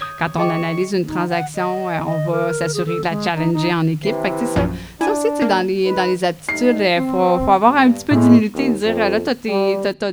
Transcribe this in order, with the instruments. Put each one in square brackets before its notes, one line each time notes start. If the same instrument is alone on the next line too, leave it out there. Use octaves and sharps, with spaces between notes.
[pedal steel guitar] C#5 D#6 G6
[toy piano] G#4 D#5 [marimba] G5 D6 [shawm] C#6
[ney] D#4
F#5
D#5
D#5
A#4
G#4
A4
G#3
D#4
D#4
[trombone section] C3 E3 [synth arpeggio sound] C7
[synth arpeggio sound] A#1 F#2 F3
[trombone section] D4 [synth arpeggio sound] E4 G#5
[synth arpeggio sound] A#3
[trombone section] D#4 B4
[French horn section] A2 G3 D#4 [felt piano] C7
[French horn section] C4
G2
[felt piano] A2 [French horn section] G#3
[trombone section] D#2
F2
G3